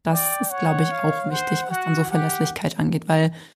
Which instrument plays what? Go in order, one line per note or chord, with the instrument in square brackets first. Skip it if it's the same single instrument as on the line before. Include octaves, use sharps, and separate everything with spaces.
[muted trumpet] D5 [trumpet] G5
[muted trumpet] C#5 [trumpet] F#5
[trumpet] F5
[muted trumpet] C5 [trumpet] F#5
[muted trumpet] F#4 [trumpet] F#5
[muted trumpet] G4 [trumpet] F#5